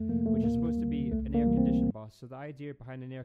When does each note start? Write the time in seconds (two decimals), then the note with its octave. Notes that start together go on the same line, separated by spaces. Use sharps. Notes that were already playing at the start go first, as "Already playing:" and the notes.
Already playing: F2 A3
0.09 F3 A#3
0.12 C3
0.26 A3
0.44 D2 A#3
0.78 D3 G3
1.12 C2 A3
1.34 A#3
1.46 C3 E3 G3
1.58 C4